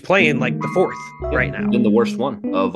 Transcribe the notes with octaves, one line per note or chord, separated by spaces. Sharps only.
D3 D#3 G3 A3 A#3
B5 C#6 D#6 C7
C2 F#4 E5
C#3 G3
G#3
B3 D4